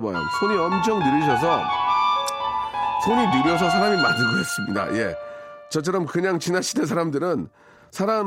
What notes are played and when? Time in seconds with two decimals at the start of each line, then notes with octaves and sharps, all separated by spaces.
0.14 B5 F6
0.33 C#6
0.53 C#6
0.72 A5
1.01 G#5
1.21 G#5
1.29 F#5 F#6
1.39 A5
1.44 G#5
1.48 D6
1.68 C#6
1.73 B5
1.87 A5 D6
2.16 C#5
2.40 B5
2.44 A5
2.64 B5
2.74 G#5
2.83 A5
3.02 A5
3.10 F#5
3.17 G#5 C#6
3.31 F#5 C#6
3.46 F5 F6
3.60 F6
4.76 D5